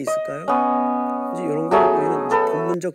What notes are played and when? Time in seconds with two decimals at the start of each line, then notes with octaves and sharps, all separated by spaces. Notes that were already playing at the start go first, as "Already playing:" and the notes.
0.07 D#5
0.48 B3 C#4
1.71 F#3 A3 G#4
2.31 A4 B4